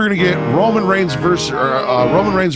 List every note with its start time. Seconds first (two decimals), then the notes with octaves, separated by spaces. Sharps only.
0.17 F2 A#2 D#3 G3
0.96 A#2
1.07 D#2 G#2 D#3 G#3
1.21 G#2
1.30 A#2
1.43 D#3
1.52 D3
1.58 G#3
1.63 A#3
1.74 G#3
1.86 G3
1.96 C2 A#2 D#3 G#3 D4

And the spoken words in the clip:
going to get Roman Reigns versus or, uh, Roman Reigns